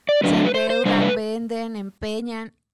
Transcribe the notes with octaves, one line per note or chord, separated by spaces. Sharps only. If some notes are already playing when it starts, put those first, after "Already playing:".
D5
D3 F#3 A3 D4 B4
A4
B4
C5
C5
C3 G3 D4 C5
B4